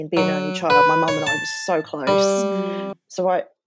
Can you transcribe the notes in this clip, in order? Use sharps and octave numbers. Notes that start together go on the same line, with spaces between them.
F#3
B4
C#5
A5
G3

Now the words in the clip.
and being an only child, my mum and I was so close. So I,